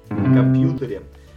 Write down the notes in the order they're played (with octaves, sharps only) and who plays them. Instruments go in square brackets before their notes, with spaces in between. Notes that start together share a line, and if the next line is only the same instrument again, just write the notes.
[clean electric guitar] G#2
G2
C3